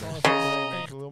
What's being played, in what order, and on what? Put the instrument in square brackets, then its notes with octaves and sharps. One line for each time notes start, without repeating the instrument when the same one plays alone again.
[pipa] C#3 [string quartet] D#5 A#5